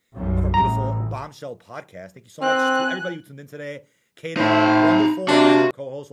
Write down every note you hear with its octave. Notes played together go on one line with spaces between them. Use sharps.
B1 F#2 G3
A1 A2 A#5
C4 G#5 F#6
A2 D#4 C5 B5
C3 A#3 D4 F#4